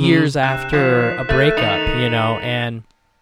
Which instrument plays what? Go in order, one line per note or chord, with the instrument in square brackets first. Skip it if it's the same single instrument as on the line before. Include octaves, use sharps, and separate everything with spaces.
[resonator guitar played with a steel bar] C3 [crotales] F#6 E7
[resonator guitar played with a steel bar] D#3 F3 [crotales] B6 E7
[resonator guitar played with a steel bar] A3 [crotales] F#6 A6 D#7
[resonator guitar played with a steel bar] D#3 D#4 [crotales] C#7 F7 F#7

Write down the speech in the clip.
years after a breakup, you know, and